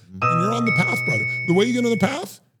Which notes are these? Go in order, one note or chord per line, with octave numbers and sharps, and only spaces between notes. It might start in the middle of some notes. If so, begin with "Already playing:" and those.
B2 D#6 E6
C#7
C#7